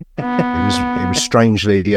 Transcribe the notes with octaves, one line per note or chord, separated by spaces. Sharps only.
B3